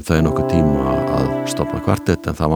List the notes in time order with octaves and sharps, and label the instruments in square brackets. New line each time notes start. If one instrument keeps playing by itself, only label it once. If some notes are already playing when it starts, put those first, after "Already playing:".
[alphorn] C3 [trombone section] D4 E4